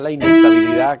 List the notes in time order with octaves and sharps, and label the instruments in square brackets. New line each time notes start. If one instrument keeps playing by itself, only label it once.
[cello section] E4